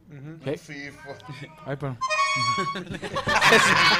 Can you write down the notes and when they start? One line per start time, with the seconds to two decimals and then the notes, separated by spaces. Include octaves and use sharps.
2.01 C6
2.09 D#5
2.17 C#6